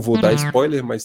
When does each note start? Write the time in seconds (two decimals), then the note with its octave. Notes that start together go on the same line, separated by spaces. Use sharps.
0.15 A3
0.23 F3
0.31 D3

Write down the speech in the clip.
vou dar spoiler, mas